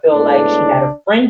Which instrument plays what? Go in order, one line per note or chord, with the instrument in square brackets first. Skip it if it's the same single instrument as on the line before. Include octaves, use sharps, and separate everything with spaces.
[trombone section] A2 G#3 B3 D4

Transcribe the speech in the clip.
feel like she had a friend